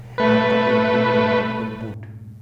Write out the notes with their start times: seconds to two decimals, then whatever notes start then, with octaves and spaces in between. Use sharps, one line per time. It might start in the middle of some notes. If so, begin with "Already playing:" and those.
0.18 A3 B4